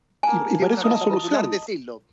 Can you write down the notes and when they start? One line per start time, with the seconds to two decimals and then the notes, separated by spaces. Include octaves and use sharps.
0.23 A#3 G#5 A5
0.84 D#5 A5